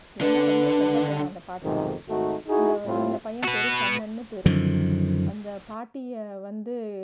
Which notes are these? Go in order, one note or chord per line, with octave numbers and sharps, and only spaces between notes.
D3 D4 B4
B1 F2 G#2 C3 D#3
G#1 A3 D#4 F#4
D#4 E4 F#4 G#4
A2 G3 C4 E4 F4
F#4 B4
F#2 D3 D#3 F3